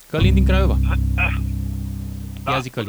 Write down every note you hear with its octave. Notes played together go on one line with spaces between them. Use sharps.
C2 G2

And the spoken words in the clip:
Călin din Craiova. Ia zi, Călin.